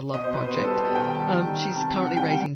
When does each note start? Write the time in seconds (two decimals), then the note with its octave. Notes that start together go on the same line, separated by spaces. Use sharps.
0.14 B2 D#5
0.24 C5
0.34 B2 B4
0.44 C5
0.54 G3 B4
0.64 A4
0.74 B2 G4
0.85 A4
0.95 D#3 G5
1.15 G3 A5
1.36 D#3
1.56 D#3
1.76 C3 A5
1.96 C3 F#5
2.07 F#5
2.17 G3 G5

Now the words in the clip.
Love Project, um, she's currently raising